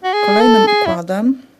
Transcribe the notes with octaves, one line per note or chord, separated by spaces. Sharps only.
F#4
G#4
A4
G#4
E4